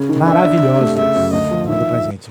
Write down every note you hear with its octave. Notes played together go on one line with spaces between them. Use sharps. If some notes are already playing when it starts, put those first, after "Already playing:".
Already playing: C#3 C#4
D#3
D4 E5
D4
C3
A3
C#3 E5
F#2
D2 D#5
F3
D#3 E5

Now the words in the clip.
Maravilhosos. Mandou pra gente.